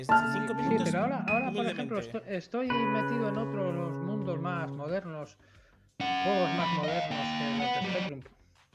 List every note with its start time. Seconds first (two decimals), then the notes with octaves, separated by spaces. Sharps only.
0.09 A#3 E5 A5 F6 G6
0.65 E3 G3 A#3
1.28 D#7
2.70 C#3 B4
6.00 C#4 F#5
6.59 F3 B5
6.84 D#5 F5
7.11 A#3 G5
7.60 B4 F#5
7.81 F#3 G4